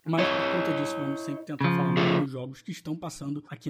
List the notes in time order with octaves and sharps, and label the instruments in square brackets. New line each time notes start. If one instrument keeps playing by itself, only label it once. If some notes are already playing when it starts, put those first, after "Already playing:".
[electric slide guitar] E4 C#5 D#5
[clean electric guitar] C#3 F3
[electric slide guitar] A3 F4 G#4